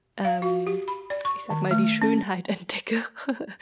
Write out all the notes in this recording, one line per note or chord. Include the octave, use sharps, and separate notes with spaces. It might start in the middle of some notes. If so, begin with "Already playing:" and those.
F5
F#4
G4
B5
D5
C#6
D#3
A3
C#4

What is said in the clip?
ähm, ich sag mal, die Schönheit entdecke